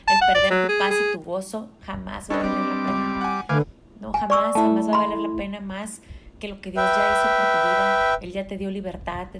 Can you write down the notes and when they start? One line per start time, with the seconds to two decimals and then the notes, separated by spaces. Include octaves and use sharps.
0.08 A5
0.21 F#5
0.35 D5
0.50 F#3
0.69 G#4
0.90 G#4
2.30 C#4 D4 A4 B4 D#5
2.44 G3 C4 D6
2.88 C#2
3.21 F#5 G#5
3.49 D3 A3 B4 F5 G#5 D6
4.14 G#5
4.30 D5 C#6 E6
4.55 A3 E4 A5
4.93 B5 C6
6.77 B4 E5 G5